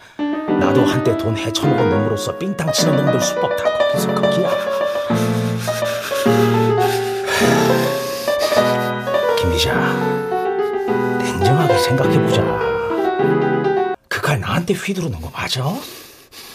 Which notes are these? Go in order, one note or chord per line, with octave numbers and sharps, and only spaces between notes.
D4
D#4
D#3 G3 B3 D4
C#4
D4
D#4
E4
D#3 G#3 B3 F4
A#4
C#5
D#5
D#3 F#3 B3 D5
C#5
D5
D#5
D5
B4
D5
D#5
D5
C#3 F#3 A3
D5
D5
C#5
D5
C#5
D5
D5
A#2 F3 A3
D#5
D5
C#5
A#2 G3 A#3 G#4
G#4
A4
G#4
F#4
G4
C3 E3 G3 A#3 G#4
A4
C5
C#5
D5
D#5
D5
B2 G#3 B3 D#5
C#5
D5
B4
A#4
C#3 F#3 B3
A4
F#4
G4
G#4
G4
B2 G#3 B3
G4
F#4
F4
C5
B4
A2 E3 G3
C5
B4
A#4
E4
G4
F#4
C#3 E3 G#3 B3 G4
G#4
G4
G#4
G4
F#4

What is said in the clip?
나도 한때 돈 헤쳐먹은 놈으로서 삥땅 치는 놈들 수법 다 거기서 거기야. 김 기자, 냉정하게 생각해보자. 그 칼 나한테 휘두르는 거 맞아?